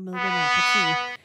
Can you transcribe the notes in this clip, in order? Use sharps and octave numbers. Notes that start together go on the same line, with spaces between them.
B3